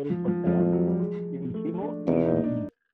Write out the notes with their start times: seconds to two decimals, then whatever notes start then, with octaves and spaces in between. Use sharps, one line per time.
0.10 F3
0.28 F3
0.46 F2 F3
0.60 F3
0.73 F#3
0.87 G3
0.99 G#3
1.54 A3
1.80 D4
2.07 E2 D#4
2.26 D#4
2.44 D4